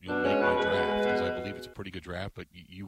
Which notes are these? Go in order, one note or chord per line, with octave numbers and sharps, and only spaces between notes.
B2 D4
G#3 C#4
B2 B4
G#3 B4
B2
G#3
B2